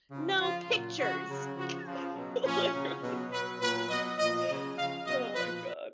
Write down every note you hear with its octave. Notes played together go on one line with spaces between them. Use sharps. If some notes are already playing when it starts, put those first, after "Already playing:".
C#3 F3
C#3 F3 F4
A#2 F#3
C#3 F3 F#4
C#3 F#3
C#3 F3 F#4
C#3 F3
B2 F#3
A#2 F3 C#4
C#3 F#3
B2 F#3
B2 F#3 B4
A#2 F#3 B4
B2 F#3 D#5
A#2 F3 D#5
C#3 F#3 D#5
C#3 F3 F5
B2 F#3 D#5
A#2 F3 B4